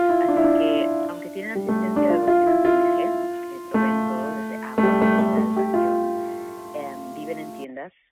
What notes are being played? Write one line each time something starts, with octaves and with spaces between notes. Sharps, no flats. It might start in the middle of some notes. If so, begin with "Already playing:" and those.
Already playing: F4
E4
D4
E4
D4
G3
A3
D4
F4
F4
E4
F4
A3
A3
G3
A3
A3
A3
G4
F4